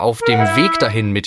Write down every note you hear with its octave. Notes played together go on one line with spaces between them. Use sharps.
A#4
F#5
E4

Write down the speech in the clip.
auf dem Weg dahin mit